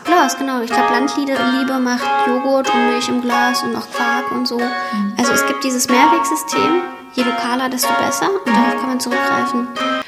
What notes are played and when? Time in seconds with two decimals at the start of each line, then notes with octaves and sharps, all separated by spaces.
0.05 C4 F4 C5
0.70 A#3 D#4 G#4 D#5
1.35 A#3 F4 C5 F5
1.99 C#4 G#4 C5
2.64 D#4 G#4 C5
3.30 F#4 C#5 G#5
3.94 C#4 G#4 C#5
4.59 F#4 C#5 F#5
5.23 C#4 G#4 D#5
5.88 A#3 C#4 F#4 A#4
6.52 C4 F#4 A#4
7.18 C4 F4 A#4
7.83 C#4 F4 A#4 F5
8.46 A#3 D#4 G#4 C#5
9.11 C#4 F#4 C#5 F#5
9.76 C4 F#4 C5 D#5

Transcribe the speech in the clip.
Glas, genau. Ich glaube, Landliebe macht Joghurt und Milch im Glas und auch Quark und so. Mhm. Also es gibt dieses Mehrwegsystem. Je lokaler, desto besser. Und mhm. darauf kann man zurückgreifen.